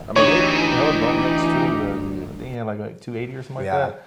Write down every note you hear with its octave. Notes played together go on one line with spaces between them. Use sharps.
D2 E3 D#4 G4 C#5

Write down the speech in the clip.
Mm-hmm. I mean, they held Bo Nix too. To, I think he had like, like 280 or something like Yeah, that.